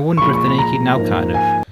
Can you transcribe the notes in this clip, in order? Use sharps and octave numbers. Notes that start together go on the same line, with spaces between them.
C#6
A#2 F3 G#3 B5
C#6
B5
A#5
G#2 F3 A#3
G#5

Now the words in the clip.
wonder if the naked now kind of